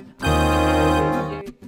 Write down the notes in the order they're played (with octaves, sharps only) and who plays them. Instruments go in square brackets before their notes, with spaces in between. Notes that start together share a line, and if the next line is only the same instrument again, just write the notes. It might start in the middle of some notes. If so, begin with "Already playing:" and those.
[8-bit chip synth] D#2 D#6 G6 [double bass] D#3 [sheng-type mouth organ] C4 C#4 F4